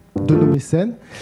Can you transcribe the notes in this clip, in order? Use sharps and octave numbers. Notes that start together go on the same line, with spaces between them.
G2
F3 A3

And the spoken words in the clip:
de nos mécènes.